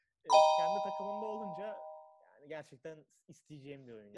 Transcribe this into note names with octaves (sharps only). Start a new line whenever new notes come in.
D#5 G5 A#5 B5